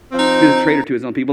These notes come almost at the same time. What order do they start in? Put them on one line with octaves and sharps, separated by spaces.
C4 F3 D#4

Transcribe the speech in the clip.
He was a traitor to his own people.